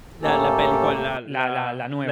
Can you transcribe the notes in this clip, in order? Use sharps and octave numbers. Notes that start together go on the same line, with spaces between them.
A2 A#3 C#4 G4 A4